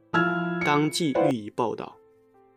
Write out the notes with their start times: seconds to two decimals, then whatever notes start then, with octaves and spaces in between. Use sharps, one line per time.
0.13 F3 E4 E6 F6 G#6
0.61 C#7
1.15 E4 F4 B4 C5 D5 F#5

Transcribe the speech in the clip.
当即予以报道，